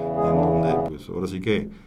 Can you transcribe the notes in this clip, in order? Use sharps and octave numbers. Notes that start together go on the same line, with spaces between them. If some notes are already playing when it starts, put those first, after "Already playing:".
Already playing: E2 C#3 E3
G#3 G#4
D3 D4
B2 B3